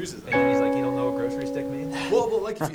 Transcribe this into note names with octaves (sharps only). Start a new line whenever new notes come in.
C#4 B4 C#5 G#5 G#6 C#7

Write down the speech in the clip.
uses them. And then he's like, "You don't know what grocery stick means?" Well, well like if,